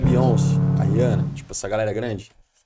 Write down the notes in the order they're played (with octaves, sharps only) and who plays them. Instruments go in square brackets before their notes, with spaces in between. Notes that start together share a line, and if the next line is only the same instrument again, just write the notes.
[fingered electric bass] G#1 C#3 F3